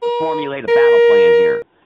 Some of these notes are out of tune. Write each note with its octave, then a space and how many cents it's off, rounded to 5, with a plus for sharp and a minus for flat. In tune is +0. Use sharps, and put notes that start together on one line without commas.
A#4 +45
A#4 +20